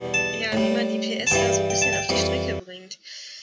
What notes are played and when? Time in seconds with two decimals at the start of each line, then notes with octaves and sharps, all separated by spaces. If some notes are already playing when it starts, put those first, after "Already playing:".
Already playing: E2 B2 G3
0.14 A5
0.52 A2 G3
1.27 A5
1.31 G2 E3 G3 G5
1.70 G5
1.82 A5
1.93 G5
2.09 F2 E3 G3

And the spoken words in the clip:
ja, wie man die PS da so ein bisschen auf die Strecke bringt.